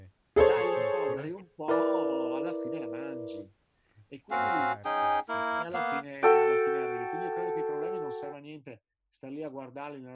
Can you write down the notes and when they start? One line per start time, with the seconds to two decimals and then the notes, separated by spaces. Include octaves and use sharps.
0.36 G#4 A4 C5 C#5
1.68 E4 A#4 B4 D5
4.31 C4 C#4 F#4 F5
4.85 C#4 D#4 G#4 G5
5.29 A#3 E4 A#4
5.74 A#3 B3 F5
6.23 F#4 A4 G5